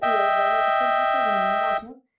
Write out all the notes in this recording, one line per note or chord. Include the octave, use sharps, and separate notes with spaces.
D#5 E5 G5